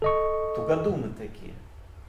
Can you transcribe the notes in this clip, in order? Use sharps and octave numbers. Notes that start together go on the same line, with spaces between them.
A4 D#5 C#6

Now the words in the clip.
тугодумы такие.